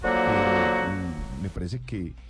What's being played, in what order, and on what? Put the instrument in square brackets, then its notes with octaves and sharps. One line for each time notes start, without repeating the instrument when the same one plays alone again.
[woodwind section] D3 F3 F#3 A#3 F#4